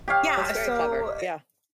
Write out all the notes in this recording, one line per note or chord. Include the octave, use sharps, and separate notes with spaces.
G4 C#5 F5